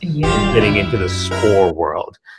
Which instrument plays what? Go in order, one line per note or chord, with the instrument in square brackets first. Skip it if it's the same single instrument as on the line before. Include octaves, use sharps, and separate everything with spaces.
[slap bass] D#1 [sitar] F4 G4
[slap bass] D#2 [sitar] E4
[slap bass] F#2
[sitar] E4 A#4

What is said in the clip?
yeah. in getting into the spore world